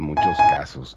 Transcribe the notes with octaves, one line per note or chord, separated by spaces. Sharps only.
G#5
G#5